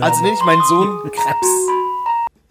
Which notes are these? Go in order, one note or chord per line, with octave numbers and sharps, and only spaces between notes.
A#5
B4
C6
D#6
G#4
A#5
F#4
B5
A#5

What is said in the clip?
Also nenne ich meinen Sohn Krebs.